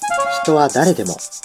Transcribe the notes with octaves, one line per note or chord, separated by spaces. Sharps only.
G#5
F5
C#5
F5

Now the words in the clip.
人は誰でも